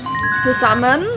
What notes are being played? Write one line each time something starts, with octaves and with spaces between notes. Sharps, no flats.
C6
A#6
G#6
F#6